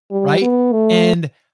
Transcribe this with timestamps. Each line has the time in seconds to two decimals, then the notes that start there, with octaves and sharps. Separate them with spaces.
0.11 G3
0.41 B3
0.72 A3